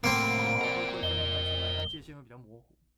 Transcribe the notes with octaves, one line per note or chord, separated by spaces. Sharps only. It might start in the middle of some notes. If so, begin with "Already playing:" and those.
A2 C3 A#3 C4 F#5 B5 D7
A#4 D5
F2 D#5 G7